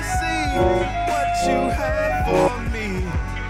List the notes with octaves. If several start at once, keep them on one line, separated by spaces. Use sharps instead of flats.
F#5
A#2 F#3 C#4
F5
F3 G#3 C#4
D#5
D#5
F#5
D#3 F#3 C#4 G#5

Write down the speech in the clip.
see what you had for me.